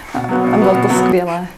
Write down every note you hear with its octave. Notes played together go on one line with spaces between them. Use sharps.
B2
F#3 B3
B2
F#3 B3
B2
F#3 B3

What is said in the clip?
a bylo to skvělé.